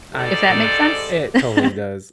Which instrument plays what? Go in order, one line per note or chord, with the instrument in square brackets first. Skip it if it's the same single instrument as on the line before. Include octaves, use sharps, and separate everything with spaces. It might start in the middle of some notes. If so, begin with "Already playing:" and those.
[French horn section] G#2 G3 C4 D#4 A4 D5